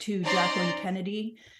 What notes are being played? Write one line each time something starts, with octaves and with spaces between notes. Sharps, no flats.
C#4 D#4 C5 D5 A#5 C6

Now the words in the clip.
to Jacqueline Kennedy